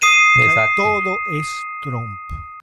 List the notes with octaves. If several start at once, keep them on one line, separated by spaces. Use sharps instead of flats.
D#6 C7 D#7 E7